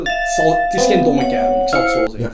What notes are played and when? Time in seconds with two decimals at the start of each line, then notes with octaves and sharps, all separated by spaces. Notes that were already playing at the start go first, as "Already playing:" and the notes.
0.06 E5 F5 A6
0.78 B3 C4
1.18 C#5 F#5
1.73 E4 C5 F5 C#7